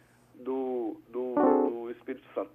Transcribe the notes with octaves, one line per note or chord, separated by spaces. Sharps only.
C4 D4 F#4 G#4 A4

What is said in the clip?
do, do, do Espírito Santo.